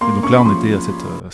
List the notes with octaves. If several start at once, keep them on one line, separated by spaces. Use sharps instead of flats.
A#3 C6
C#4 C#6
B5
F3 C6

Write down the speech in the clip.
Et donc là, on était à cette, euh,